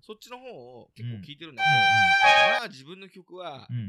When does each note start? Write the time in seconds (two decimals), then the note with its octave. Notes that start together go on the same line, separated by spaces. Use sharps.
1.60 G5
2.23 C#5 D#5 G#5